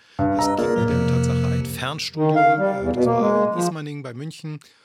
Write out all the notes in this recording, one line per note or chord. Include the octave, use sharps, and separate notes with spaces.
G2
B4 D#5 A#5 E6
A#3 F4 G#4 D5
G2 A#2 F#3
F2 C3 F3
D#3
F5
G3
E2
B2
A#3
G#3
F3